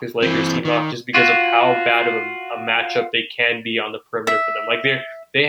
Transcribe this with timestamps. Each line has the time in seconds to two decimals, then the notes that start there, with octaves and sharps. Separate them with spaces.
0.22 E3 C4
0.65 D#3
1.14 F4 F#4
4.27 E5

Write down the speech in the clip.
this lakers team off just because of how bad of a, a matchup they can be on the perimeter for them. Like they they